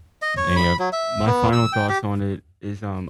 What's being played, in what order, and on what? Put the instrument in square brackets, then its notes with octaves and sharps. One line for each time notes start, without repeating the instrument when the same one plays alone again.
[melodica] D#5
C#5
B5
F#3
E5
B3
E6
G5
G4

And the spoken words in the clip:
Any my, my final thoughts on it is um.